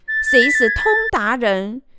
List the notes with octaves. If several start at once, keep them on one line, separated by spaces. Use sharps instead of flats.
A6
A6
B6
A6
G#6
A6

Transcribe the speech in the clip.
谁是通达人，